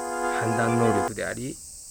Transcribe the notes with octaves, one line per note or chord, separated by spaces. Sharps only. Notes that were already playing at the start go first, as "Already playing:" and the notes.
Already playing: B3 F4 G#4
F5
F5
F#5
G#5
D6
B5